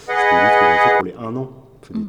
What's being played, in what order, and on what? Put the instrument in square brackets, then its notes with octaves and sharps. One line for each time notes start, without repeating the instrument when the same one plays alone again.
[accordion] G#4 B4 D#5 F#5